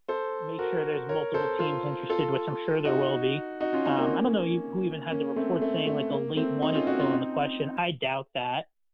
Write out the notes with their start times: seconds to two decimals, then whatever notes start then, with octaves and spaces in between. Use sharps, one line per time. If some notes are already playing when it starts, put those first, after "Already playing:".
0.08 A4 C5
0.59 F#4 A#4
1.09 A#4 C#5
1.34 A4 C5
1.59 F4 A4
2.09 F4 A4
2.85 D#4 F#4
3.60 D#4 F#4
3.73 C#4 F4
3.85 C4 D#4
3.98 A#3 C#4
5.11 A#3 C#4
5.36 A3 C4
5.62 A3
5.87 A3
6.12 A#3
6.36 A3 C4
6.62 C4 D#4
6.74 C#4 F4
6.87 D#4 F#4
7.00 C#4 F4
7.12 C4 D#4